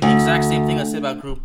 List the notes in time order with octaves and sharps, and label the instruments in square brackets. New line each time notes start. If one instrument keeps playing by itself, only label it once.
[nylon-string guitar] D2